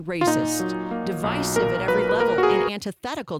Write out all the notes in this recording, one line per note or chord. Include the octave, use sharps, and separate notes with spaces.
F4
A#2 D#4
F#3
A#3
B1
A#2 A#4
F#3 B4
B4
A#3 A#4
F#4
G#4